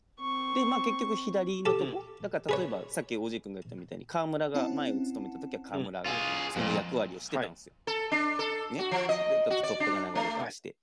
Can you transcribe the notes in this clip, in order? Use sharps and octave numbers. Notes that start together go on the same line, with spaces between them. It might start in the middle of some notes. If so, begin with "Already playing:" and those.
C4 C#6
G4 A4
G#4 B4 C#5
C4 C#4 E4 F#5 A5
F4 G#4
F2 A#2
A4
D4
A4
F#4
F3
D#5
F#4
D5
D4
A3